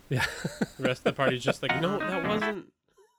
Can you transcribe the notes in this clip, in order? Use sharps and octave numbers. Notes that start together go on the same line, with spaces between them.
F2 F4 D#5 F#5 A#5
D3
G#3 D4 D#4
C#4
F2 B2 D3 G#3
E4 F#4 G4 A4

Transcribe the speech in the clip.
yeah. The rest of the party's just like, no, that wasn't.